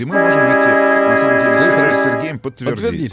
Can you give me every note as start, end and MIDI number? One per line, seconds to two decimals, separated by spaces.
0.13 2.30 55
0.13 2.30 61
0.13 2.30 64
0.13 2.30 68
0.13 2.30 75